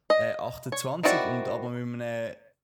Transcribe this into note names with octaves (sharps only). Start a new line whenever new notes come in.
D#5
C#5
D#3 C4 E4 F#4 D5